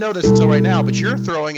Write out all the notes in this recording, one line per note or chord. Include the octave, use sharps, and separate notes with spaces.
B2 G3 E4 A4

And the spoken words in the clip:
know this until right now, but you're throwing